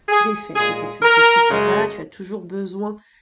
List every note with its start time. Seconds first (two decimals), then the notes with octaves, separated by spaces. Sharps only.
0.09 G#4
0.56 A#2 G#3 G#4
1.02 A#4
1.49 F#2 C#3 G#3